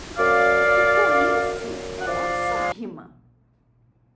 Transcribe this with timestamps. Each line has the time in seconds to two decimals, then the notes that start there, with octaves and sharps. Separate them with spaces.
0.17 F#2 D5 F5
0.65 F#2
1.12 F#2
1.59 F#2
2.00 F#5
2.06 F3 D5 F5
2.53 G#3